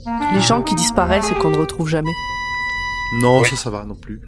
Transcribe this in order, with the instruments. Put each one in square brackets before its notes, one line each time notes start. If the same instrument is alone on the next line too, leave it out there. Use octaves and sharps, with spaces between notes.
[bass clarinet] A#3
D4
A#2
C3
D#4
A#3
D#2
A3
G#4
G4
[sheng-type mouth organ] B5